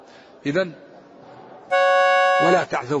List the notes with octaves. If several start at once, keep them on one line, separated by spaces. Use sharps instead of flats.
C#5 F#5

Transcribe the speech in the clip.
إذا ولا تعثوا